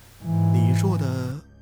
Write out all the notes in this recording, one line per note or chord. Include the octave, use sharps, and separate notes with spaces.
G#2 E3